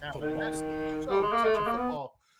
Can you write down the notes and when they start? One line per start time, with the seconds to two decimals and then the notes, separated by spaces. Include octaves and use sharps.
0.21 D#3
1.10 G3
1.22 G#3
1.33 A#3
1.44 A3
1.55 G#3
1.67 A#3
1.78 B3